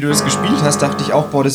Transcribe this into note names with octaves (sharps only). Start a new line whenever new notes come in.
G1 G#3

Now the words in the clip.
du das gespielt hast, dachte ich auch, boah, das